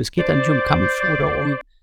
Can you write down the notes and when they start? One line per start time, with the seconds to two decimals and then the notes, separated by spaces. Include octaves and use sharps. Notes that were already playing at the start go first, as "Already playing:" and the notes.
0.19 C5 D5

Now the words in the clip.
Es geht da nicht um Kampf oder um